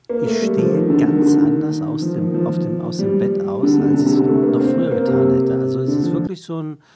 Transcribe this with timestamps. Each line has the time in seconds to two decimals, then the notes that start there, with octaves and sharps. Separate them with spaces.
0.09 A#3
0.26 A3
0.42 G3
0.58 F3
0.74 D#3
0.90 D3
1.06 D#3
1.22 D3
1.38 D#3
2.02 F3
2.18 D#3
2.34 F3
2.99 G3
3.63 D3
3.79 D3
3.95 C3
4.06 D3
4.12 C3
4.27 A3
4.43 A#3
4.60 C4
4.81 C4
4.91 A#3
5.07 C3
5.88 D3
6.04 F3